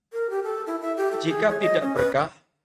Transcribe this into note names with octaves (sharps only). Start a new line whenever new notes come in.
A#4
G4
A4
E4
E5
G4
A4
G#4
C#5
D#5
C#4
B4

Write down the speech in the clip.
jika tidak berkah